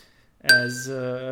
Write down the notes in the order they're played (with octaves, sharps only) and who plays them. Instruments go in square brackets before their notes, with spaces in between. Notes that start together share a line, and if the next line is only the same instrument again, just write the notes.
[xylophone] G6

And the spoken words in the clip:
ez,